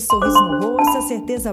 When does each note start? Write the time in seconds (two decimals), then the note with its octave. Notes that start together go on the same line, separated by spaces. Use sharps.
0.10 C6
0.22 D4 G4 C5 D6
0.35 C6
0.49 D4 G4 C5
0.79 D4 F#4 B4 A5
0.87 B5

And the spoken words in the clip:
sorriso no rosto, a certeza